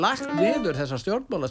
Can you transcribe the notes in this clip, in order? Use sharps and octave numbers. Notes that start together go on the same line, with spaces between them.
C#4
D4
E5
D#4
D5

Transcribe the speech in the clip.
lagt niður þessa stjórnmála